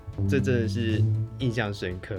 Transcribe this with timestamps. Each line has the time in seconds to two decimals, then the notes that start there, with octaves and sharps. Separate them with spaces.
0.18 G2
0.94 A2